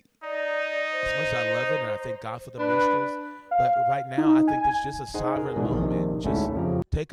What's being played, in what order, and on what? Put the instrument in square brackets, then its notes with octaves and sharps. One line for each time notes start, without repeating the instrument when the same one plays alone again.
[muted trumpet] D#4 [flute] D5
[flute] C5
[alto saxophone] D4 [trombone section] B4
[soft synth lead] F5
D#4
G#5
[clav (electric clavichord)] D#4 G#4 C5 F#5 G#5
G#4 A#4
G#2 B2 E3 D4 G#4
A#1 C3 D#3
D2 G#2 A3 C#4 E4 A4
F2 C#3 F3 G4 A#5